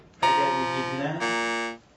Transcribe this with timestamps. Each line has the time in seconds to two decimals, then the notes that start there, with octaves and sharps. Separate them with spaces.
0.23 F3 A#5
1.21 A#2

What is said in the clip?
اگر میگید نه